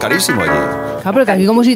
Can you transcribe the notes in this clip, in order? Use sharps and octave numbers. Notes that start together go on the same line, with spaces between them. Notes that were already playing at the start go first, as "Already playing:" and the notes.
Already playing: B1 B2
C#4
B3
D4
D2 C#3 E3 C#4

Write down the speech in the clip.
carísimo allí. Claro, pero que aquí como si...